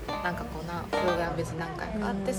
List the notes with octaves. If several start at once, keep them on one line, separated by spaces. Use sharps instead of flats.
G#3 D4 D5
G#3 D4 A#4
G4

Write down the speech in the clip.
なんかこうなプログラム別に何回かあって、うん。